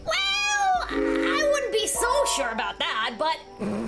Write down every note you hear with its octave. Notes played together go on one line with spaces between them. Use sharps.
D6
C#4 E4 G#4 A#4 C5
C#5 A#6 B6
B4 E5 F5 A#5 B5 C#6
F5 A5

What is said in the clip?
Well, I wouldn't be so sure about that, but